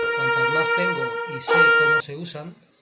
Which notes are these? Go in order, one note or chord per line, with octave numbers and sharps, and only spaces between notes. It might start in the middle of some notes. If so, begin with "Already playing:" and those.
Already playing: A#4
A#4